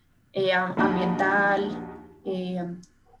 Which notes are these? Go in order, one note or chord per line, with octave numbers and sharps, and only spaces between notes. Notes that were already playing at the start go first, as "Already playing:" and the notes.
A#1 D#2 D4 D#4 F#4 B5